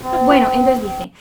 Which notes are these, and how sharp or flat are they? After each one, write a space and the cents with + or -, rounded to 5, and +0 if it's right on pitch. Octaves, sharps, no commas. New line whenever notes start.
C4 -35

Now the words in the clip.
Bueno, entonces dice,